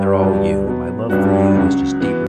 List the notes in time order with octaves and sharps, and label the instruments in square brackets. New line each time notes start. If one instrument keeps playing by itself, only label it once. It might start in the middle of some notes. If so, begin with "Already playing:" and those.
Already playing: [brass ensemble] G2 G3
[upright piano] B2 F#3 B3
B2 F#3 B3
[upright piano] C#2 C#3 F#3 C#4 F#4 [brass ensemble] G2 G3
[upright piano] C#2 C#3 F#3 C#4 F#4
E3 B3 F#4